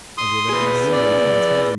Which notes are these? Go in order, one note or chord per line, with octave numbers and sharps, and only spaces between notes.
C6 D#6
G#4 B4
D5